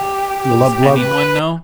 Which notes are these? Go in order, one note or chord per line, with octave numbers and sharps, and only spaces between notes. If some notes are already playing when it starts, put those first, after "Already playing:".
Already playing: G4
G4
B4